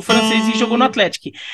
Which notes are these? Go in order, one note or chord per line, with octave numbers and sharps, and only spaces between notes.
A3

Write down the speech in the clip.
francês e jogou no Atlético.